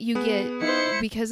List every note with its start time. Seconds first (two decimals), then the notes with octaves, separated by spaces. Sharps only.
0.15 B3 G#4 B4
0.62 D#4 E4 C5 C#7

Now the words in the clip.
you get because